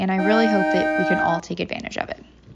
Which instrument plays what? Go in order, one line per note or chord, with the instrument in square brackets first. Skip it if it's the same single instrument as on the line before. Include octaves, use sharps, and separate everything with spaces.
[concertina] D#4 G5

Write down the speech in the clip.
And I really hope that we can all take advantage of it.